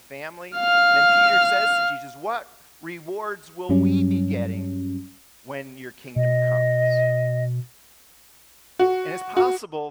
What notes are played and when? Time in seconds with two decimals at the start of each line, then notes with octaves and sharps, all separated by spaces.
0.57 F5 F6
3.69 G2 F#3 G3 C#4
6.16 B2 D#5
8.79 F#4
9.37 F#4